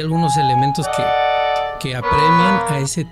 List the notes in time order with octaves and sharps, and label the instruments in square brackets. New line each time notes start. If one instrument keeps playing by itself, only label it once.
[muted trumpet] G#5
[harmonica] A4 D5 D#5 [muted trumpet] F#5
[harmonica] B3 B4 C#5 [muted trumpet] A#4
[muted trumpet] A#3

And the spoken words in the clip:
algunos elementos que, que apremian a ese